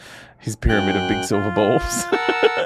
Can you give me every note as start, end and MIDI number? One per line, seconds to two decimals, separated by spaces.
0.69 1.25 42
0.69 1.25 79
0.69 1.25 90
1.32 2.11 65
2.12 2.59 70
2.12 2.59 78
2.12 2.59 81
2.12 2.59 88